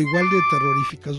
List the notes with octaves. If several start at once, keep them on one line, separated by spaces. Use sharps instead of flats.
C6
A5
D6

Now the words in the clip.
igual de terroríficas.